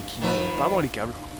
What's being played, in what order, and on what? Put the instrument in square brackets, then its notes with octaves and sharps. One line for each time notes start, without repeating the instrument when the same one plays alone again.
[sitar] D#3 F3 B4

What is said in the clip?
qui euh, part dans les câbles.